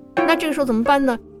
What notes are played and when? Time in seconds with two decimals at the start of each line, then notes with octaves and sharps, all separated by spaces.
0.17 E4 F4 C#5 G5
0.86 C#5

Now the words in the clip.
那这个时候怎么办呢？